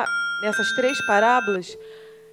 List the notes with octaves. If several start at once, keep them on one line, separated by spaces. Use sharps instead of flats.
F6
G6
E7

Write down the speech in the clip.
nessas três parábolas,